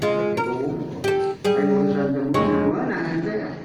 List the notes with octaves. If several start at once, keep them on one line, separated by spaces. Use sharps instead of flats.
G#3 F4
A#4
G4 A4
G3 G#4
F2 G#3 C#5